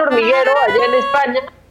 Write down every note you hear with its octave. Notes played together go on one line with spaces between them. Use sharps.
D4
E4
F4
A4
A#4
B4
C#5